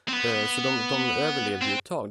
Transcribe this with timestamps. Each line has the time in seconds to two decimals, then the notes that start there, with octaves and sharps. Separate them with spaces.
0.08 C4
0.13 B3
1.61 C4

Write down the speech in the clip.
Eh, så de, de överlevde ju ett tag.